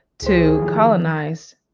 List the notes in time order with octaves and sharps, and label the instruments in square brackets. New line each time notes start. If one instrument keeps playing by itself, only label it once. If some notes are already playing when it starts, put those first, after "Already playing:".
[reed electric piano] C#2 C5 [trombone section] A2 G4 G#4
[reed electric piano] D#3 F3